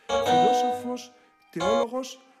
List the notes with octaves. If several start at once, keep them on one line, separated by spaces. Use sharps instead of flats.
A#3 C#4
B3 D#4
C#4 F4